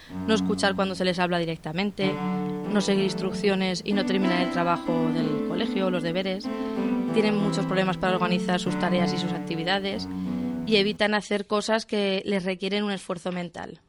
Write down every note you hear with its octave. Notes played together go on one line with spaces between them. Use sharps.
F#2
D3 F#3
E3 G3
F#3 A3
B3 D4
C4 E4
B3 D4
A3 C4
B3 D4
A3 C4
G3 B3
E3 G3
C4 E4
F#3 A3
D3 F#3
D3
F#2
E2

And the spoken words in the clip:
No escuchar cuando se les habla directamente, no seguir instrucciones y no terminar el trabajo del colegio o los deberes. Tienen muchos problemas para organizar sus tareas y sus actividades y evitan hacer cosas que les requieren un esfuerzo mental.